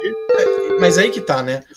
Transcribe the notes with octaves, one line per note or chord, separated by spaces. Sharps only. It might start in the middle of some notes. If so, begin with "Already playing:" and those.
Already playing: A4
B4
A4
G4
G4
G4
A4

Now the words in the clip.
é, aí. Mas aí que tá, né?